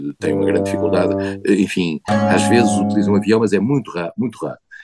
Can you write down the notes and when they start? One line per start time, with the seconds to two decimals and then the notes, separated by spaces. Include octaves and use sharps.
0.23 G2
2.08 G#2 C#4